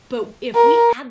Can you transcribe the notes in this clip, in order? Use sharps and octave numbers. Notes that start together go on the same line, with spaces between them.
A#4